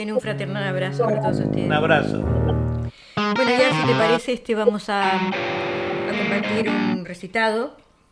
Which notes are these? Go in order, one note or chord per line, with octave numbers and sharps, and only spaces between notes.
C#3
G#1
D#2 A#2
G#3
A#4
B3
D4
D#3
C3
E3
G3 F#4 A#5
F4 G4 B4 C#5 D5 G5
G#3 A#3
G#3 A#3 C5 D#5
A#3 D4